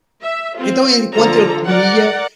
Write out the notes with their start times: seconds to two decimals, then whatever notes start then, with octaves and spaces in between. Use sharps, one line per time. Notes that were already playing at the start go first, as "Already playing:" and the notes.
0.22 E5
0.57 C4 F4
1.12 D3 F3 F4 A4 A#5
1.65 A#4 D5 F#5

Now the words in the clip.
Então, enquanto ele comia,